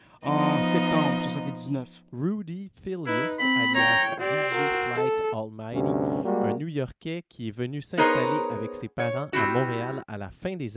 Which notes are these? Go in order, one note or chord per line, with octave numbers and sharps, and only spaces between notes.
F3 B3 D#4 D#5
D#4 E4 B4
C4 B5
C#5 G5 A#5
C4 G4 D5
F#4 A#4
A4
D2 G2 C3 C#4
G3 G#3 A#3 F#4
B3 D#4 G#4 A#4 C5 C#5
C#5
G3 C4 E4 F#4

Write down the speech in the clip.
en septembre 79. Rudy Philius, alias DJ Flight Almighty, un New-Yorkais qui est venu s'installer avec ses parents à Montréal à la fin des